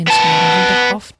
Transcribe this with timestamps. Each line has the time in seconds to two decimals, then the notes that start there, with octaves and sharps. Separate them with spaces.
0.08 B3 A5